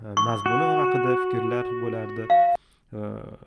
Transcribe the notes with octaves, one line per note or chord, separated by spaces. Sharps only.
C#6
F#4
F5